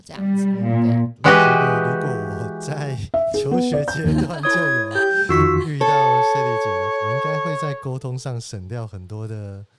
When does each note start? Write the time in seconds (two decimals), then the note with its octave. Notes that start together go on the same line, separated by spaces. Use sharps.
0.17 G3
0.67 A#2
1.24 E3 G#3 F#4 G4 B4 D#5
3.14 E5
3.34 G#4
3.51 B3
3.73 D5
3.88 G6
4.04 D#2
4.43 E4 C#5 D#6 G#6
4.95 G4 G6
5.29 F2 D#3 F4 F#4 C#6 E6 B6
5.81 A4 C#5